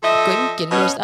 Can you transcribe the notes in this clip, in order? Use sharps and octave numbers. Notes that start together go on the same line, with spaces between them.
F3 A4 D#5 E5
B2 C#4